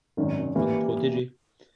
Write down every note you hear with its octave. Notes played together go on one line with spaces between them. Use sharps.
G#1 F#2 D#3
E3 G3 A#3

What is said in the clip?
hein, pour nous protéger.